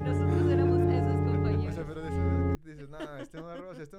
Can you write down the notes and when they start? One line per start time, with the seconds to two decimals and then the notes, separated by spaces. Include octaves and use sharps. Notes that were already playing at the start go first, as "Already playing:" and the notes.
Already playing: F#2 D3 G#4
0.26 F4
0.84 G#4
2.01 F2 C#3 G#4